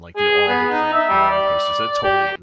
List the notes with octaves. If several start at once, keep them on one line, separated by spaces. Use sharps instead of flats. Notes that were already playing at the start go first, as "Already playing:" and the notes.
G#4
B3
D#4
E5
G3
D5
G4